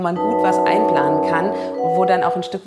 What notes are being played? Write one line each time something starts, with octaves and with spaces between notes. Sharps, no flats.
F#2 D#4 B4 A5
B4 F#5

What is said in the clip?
man gut was einplanen kann und wo dann auch ein Stück